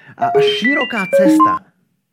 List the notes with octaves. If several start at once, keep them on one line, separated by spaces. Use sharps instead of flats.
F5
G#4
G7
B6
F7
D7
C#5
D#4
C6